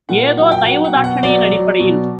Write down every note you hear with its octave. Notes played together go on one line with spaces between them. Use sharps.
A#2 F#5
F#3 F#5
G5
F#3 F#5
F#5
B2
F#5
F#3 D5
F#3
B2